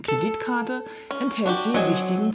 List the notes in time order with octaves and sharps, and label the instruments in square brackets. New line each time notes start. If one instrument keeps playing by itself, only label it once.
[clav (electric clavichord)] A4
[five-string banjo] C#4
D4 F#4 G4
[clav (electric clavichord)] F#3 [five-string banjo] C4 D#5 G#5